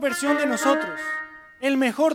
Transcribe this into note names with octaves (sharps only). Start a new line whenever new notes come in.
F4
D4 D#4
D4
A#4
D#4 G#4
F4
D#4